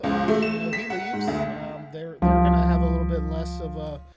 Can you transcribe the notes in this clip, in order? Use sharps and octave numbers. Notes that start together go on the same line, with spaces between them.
C#2
A3
E7
B6
F#5
G#2
D2
C#2 F3 G3